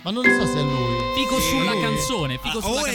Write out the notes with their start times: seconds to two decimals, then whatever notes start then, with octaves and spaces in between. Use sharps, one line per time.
0.24 G3 B3 C5 G#6 C7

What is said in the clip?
Ma non so se è lui. Fico Sì. sulla Lui? canzone. Fico Ah, sulla o è canzone.